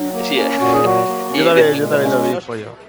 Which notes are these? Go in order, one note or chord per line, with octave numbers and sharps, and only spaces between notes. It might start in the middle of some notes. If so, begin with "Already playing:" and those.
Already playing: F#3
A#3
C#4
A#2 F#4
G#4
F#3 F#4
A#3
C#4
A#2
G#3
C#4